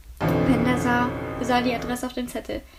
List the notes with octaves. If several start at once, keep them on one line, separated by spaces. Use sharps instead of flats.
A1 F2 B2 D3 E3